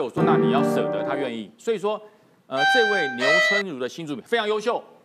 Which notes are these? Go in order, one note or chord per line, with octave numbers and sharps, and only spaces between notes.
D#3 E3 F#3 A3 A#3 G4
D4
G5
D#5 E5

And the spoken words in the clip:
我说那你要舍得，他愿意。所以说，呃，这位牛春如的新主非常优秀，